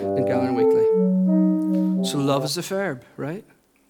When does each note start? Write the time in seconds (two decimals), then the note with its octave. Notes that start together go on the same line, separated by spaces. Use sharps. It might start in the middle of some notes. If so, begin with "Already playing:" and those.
Already playing: G2
0.22 C4
0.57 A4
0.91 F#3
1.26 D#4
1.61 F#3
1.95 C3
2.30 C3